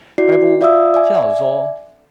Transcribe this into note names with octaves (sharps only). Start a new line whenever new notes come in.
E4 F#4 D5 C7
F4 D5 E5 F5 D#6 E6
D5 E5 G#5